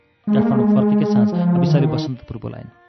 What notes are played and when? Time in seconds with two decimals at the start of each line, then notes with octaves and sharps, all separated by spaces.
0.27 G#3
0.40 A#3
0.52 G#3
1.32 F3
1.67 D#3